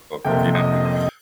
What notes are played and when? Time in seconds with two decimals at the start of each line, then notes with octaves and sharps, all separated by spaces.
0.25 F2 C3 F3 A#3 G5
0.55 D#5
0.85 D#5